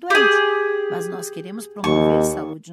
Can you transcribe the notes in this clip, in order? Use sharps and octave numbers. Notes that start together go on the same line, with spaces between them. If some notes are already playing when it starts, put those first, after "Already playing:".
G4 G#4
D#2 C#6